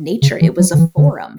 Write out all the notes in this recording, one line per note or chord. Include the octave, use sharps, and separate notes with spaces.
C#3
E3
F#3
D3
E3
D3